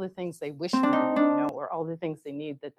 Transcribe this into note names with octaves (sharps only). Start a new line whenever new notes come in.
C4
D4
D#4
D4